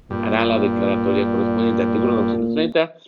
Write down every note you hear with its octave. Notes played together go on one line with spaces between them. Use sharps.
G2 A#2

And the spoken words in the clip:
hará la declaratoria correspondiente. Artículo 930.